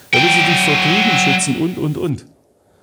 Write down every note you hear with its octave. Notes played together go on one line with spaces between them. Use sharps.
F#3 G5